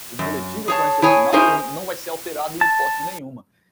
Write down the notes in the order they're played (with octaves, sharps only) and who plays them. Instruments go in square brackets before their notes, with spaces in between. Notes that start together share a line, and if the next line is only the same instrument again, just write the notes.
[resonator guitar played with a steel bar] F#2
G#4 C#5 A5
E4 G#4 C#5 G#5
C#4 D#4 E4 G#4 A#4 C5
[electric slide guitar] A5